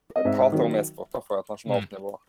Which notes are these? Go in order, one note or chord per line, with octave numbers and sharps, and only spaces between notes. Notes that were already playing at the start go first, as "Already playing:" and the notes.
D#5
G#2 E5
D#3 F#3